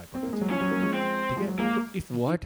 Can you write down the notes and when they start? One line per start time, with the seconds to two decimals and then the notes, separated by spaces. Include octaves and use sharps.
0.15 C4
0.23 A#3
0.33 G#3
0.41 F#3
0.50 F3 C#4
0.61 F#3
0.71 F#3 A#3
0.82 F3 G#3
0.93 C4
1.36 F3 G#3
1.48 F#3
1.58 F3 G#3 A#3